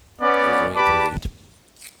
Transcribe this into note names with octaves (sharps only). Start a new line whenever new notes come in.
B3 C#4 D5
G4 B4 D5 A5 B5 D6